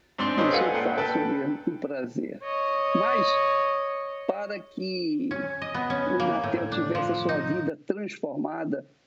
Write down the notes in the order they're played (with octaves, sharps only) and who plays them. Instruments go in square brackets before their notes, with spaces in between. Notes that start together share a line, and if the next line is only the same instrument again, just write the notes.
[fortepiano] G#2 C4 D4 C6
G3 C#4 D4 B4 C5 D#5
F4 A4 B4 F5 F#5 G#5
A#2 F#5 G5
A4 B4 G5 A5
[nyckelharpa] C#5 D#5
[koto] C#4
D#5
B3
C#4
A#3
A2
D4
F3
D#4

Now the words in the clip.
Isso eu faço mesmo com prazer. Mas, para que o Natel tivesse a sua vida transformada,